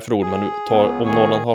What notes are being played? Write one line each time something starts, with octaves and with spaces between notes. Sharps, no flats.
G#4
C#2 B3
D2 D#3 G#4 C#6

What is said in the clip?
för ord, men tar, om någon har